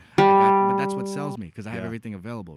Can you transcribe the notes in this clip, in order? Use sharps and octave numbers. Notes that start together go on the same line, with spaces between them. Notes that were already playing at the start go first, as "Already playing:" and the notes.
G3